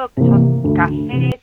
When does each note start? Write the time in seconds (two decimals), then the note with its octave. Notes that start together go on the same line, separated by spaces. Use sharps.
0.17 C3 E3 A#3
0.64 D2
1.12 C3 E3